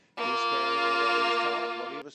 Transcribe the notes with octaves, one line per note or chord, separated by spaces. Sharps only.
A#3 F4